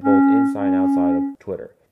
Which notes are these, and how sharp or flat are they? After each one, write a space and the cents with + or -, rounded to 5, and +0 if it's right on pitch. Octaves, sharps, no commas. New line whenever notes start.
C#4 -10
C#4 -5